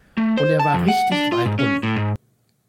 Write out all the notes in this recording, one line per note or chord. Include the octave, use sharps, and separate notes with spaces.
A3
C5
A5
F2
F#5
D4
F4
G#2
C#4
A2
G#2